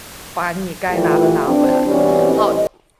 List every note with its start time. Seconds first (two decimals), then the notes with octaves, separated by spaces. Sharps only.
0.91 A#2 E3 G3 A3 F4 G4
1.48 C4 D4
1.86 B2 E3 G3 C4 C#4 D5
2.29 A2 D#5